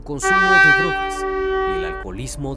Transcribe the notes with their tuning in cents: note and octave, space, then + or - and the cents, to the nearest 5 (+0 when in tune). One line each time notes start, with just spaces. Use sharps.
G4 -20
G4 -45